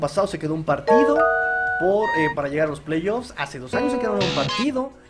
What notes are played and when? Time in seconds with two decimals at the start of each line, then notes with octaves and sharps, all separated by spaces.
0.87 A#4 C#5 D#5 A5
1.16 E5 F#5 D#6
2.02 A#5
3.73 B3
4.21 C#2
4.49 G#4 C6